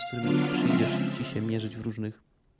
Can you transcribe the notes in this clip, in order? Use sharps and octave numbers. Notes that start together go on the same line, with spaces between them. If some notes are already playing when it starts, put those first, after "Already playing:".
Already playing: F5
D3 F#3 B3 D4 F4
C#3 F3 G#3 C4 F4 E5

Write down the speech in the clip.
z którymi przyjdziesz ci się mierzyć w różnych